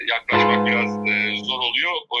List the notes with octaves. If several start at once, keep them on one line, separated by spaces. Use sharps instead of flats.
G#2 F4 B4 A5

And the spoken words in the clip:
yaklaşmak biraz e, zor oluyor. O